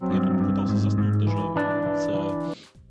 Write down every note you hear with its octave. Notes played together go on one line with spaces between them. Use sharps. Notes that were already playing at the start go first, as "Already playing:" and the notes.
Already playing: F#3 C4
G2
G2
G#2
G#2
E3
E3 D4
E3
E3